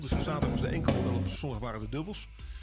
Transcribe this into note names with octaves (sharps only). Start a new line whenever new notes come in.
D#1 A1 D2 C#3
F3
D1 C#2 A#2 B3
F#2 C4